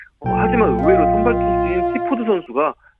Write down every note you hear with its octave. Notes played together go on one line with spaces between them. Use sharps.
B1 A#2 A4 G5
F4 D#5 F5